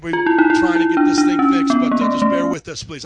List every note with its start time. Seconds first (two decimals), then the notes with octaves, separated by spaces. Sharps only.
0.13 F4
0.26 E4
0.38 D#4
0.50 E4
0.76 E4
0.97 D4
1.18 D4
1.39 C#4
1.70 B3
1.91 A#3
2.01 A3
2.22 A3